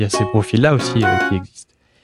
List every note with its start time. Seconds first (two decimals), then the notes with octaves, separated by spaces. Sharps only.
0.14 F#4 D#5 G#5
0.79 B2 F3 C#4
1.02 G2 F4 F#4 F#5
1.20 C#4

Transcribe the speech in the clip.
y a ces profils-là aussi euh, qui existent.